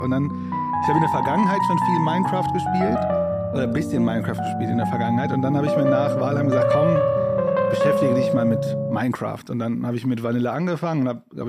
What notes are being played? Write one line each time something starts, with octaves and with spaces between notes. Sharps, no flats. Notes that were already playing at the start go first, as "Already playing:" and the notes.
Already playing: F#2 D#3 C6
F#3
B3
D#3 B5
F#2 G#5
A5
G3 A#5
C4
F#3 B5
B2 A#5
B3 A5
D#4
C#3 G#5
F2
F#3 F#5
E5
F2
D#5
F3 D5
G#2
A#3
D4
F3
G#2
A3 F#5
G#2
F#3 G#5
A#2
B3
E4
G3 D5
C#5
A#2 D5
C4
A#2
C3 D5
C#5
F2 D5
D#3 C#5
G3
F3 C5
C#5
A2 C5
G#3 C#5
A2
E3
C#3
G#3